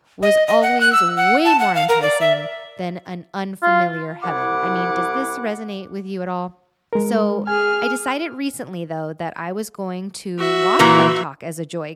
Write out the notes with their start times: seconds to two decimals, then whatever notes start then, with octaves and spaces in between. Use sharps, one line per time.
0.23 D#5
0.47 D#5
0.62 F#5
0.81 F#6
0.93 E6
1.17 F#5
1.45 A5
1.60 F#5
1.75 F5
1.89 A#4
2.02 D5
2.21 E5
3.63 F4
4.22 C2 E4 F#5 D6
6.93 G#3 A#4
7.47 G#4 G#5 F6
10.38 F#4 E5
10.79 A#2 E3 A#3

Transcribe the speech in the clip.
was always way more enticing than an unfamiliar heaven. I mean, does this resonate with you at all? So, I decided recently, though, that I was going to walk my talk as a joy